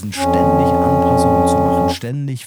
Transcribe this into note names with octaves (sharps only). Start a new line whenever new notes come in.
F2 C#4